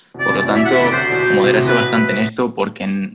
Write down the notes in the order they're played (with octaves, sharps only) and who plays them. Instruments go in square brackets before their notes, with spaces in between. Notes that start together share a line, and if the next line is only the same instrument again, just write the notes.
[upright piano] B2
[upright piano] C3 [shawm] D5
[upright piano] F#2
A2
[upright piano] B2 [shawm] E5
[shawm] F#5
[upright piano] C3
[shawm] E5
[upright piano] D3 [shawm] D5
[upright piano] F#3 [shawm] C5
[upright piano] B2
B2
C3
C3
[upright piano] B2 [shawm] B4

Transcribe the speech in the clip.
Por lo tanto, moderarse bastante en esto porque